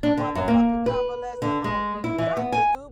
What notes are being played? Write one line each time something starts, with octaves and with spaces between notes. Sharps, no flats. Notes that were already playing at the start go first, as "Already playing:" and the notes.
D4
D3
F#2
A#3
B4
D3
G#3
E4
E3
B3
G#5